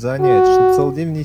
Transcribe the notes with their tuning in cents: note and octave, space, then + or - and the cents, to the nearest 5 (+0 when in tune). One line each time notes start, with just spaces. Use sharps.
F#4 +5